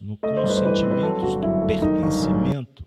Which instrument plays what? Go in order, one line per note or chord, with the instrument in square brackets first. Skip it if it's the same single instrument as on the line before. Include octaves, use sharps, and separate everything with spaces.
[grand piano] A3 [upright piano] D#5
[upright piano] C5
[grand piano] G2
[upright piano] B4
C5
[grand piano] E3 [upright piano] B4
[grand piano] C4
[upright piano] B4
[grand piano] F#3 [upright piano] A4
[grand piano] G1 [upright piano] F#4
[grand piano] F#2 [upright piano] E4
[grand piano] A3
[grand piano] D#3 [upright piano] D#4
[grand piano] G1
F#2